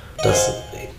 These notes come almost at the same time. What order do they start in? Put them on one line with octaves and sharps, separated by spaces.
D#5 F#5 G#5 C5 F5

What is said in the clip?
Das,